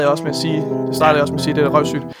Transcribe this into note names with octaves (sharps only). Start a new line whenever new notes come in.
E3
C3
G#3
C3
F2
F2
C3
E3
B3